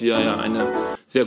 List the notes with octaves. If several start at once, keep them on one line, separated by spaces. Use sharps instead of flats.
F#2 E3 A3 D4
F#4 B4
E4 A4